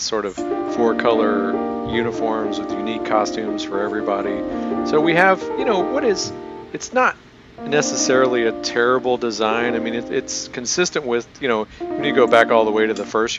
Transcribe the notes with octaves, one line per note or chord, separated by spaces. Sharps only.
D4 F4
G4
F4
D#4
A#3 D4
D#4
A#3 D4
G4 A#4
F4 A4
D#4
D4 F4
D#4 G4
D4 F4
F4
C4 D#4
D#4 G4
F4 A4
D4 F4
C4 D#4
A#3 D4
G4
D4 F4
D#4 G4
A#4
A4
G4
F4 A4
D#4 G4
A#3
C4
D4
D#4
D4 F4
A4
G4
F4
C4 D#4
F4
D#4
A#3 D4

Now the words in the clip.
sort of four color uniforms with unique costumes for everybody. So we have you know what is it's not necessarily a terrible design. I mean it, it's consistent with you know when you go back all the way to the first